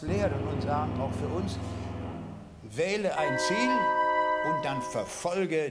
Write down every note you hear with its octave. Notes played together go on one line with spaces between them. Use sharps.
E2 G#2 F#3
D#4 F#4 C5 B5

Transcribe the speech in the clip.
lehren und sagen, auch für uns, wähle ein Ziel und dann verfolge